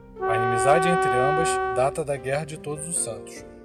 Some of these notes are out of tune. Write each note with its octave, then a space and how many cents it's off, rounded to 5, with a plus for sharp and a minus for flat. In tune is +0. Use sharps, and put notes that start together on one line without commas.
F#4 +40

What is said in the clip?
A inimizade entre ambas data da Guerra de Todos os Santos,